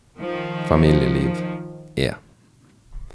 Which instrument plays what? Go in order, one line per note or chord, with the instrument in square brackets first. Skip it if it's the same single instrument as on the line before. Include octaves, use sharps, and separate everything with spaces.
[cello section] D#3 F3